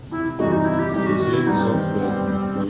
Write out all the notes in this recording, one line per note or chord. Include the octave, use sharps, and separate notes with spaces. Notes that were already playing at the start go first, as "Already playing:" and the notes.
C3 E4
E3 G3 D#4 F#4
D#4
C3 E4
G4
E3 G3 D#4 G4
F#4
D#3 F#4
E4
G3 B3 D#4
C4
D#3
G3 B3
G3